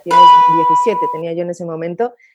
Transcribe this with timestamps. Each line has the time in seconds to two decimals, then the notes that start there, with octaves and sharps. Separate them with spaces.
0.11 B4 B5